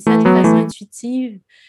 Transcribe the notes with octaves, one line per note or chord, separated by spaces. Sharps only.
E3 A3
F#3 B3
E3 A3